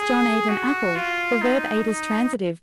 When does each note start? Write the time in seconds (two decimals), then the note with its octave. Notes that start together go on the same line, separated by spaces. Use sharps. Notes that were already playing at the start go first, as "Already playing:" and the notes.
Already playing: G#4
0.49 F#4
0.96 F4
1.42 D#4